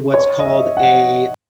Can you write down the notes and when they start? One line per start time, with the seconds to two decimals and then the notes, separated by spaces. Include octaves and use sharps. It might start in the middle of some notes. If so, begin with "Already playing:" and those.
0.14 C#5
0.39 D#5
0.45 E5
0.77 F#5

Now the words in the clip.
what's called a